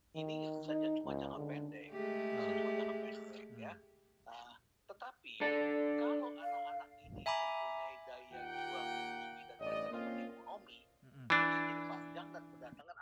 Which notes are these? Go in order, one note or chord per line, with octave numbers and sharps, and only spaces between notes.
D#3
D#4
C#2
D3
G#3 A3 G4
D4 A4
F5
E5 G#5 A#5 B5 D6
D#2 A#3 F4 F#5 G5
A1 G2 D5 D#5
A#3 C4 C#4 F4
E3 D4